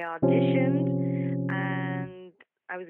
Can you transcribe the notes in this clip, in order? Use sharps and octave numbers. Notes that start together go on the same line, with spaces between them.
C3 F3 C#4